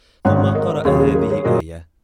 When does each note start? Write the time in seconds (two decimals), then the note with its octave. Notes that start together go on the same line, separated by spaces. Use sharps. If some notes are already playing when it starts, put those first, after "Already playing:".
0.25 G#1 G#2 D#3 C#5 F#5
0.55 A#4 D#5
0.85 D#2 C#3 F#3 G#4 C#5
1.00 G#4
1.15 A#4
1.30 G#4 C#5
1.45 A#2 F#3 A#4 D#5